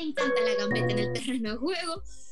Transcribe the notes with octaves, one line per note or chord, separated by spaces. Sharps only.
B4 C#5 C#6 G#6
B2 B3 F4 A#6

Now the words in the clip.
encanta la gambeta en el terreno de juego.